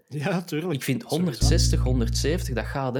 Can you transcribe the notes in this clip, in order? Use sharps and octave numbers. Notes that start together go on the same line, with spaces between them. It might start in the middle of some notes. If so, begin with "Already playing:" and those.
A#1